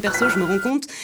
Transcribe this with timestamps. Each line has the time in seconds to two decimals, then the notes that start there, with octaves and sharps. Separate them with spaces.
0.07 F#6
0.14 B6
0.22 F6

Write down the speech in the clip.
perso, je me rends compte